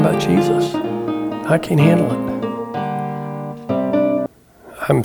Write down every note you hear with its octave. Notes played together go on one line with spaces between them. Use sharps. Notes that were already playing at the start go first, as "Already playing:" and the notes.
Already playing: D3 F3 G#3
G4
F4
D#4
A#2 G#3 F4
D#4
D#4
A#2 G#3 D4
C4
A#3
D3 G3
C3 G3 C4
D4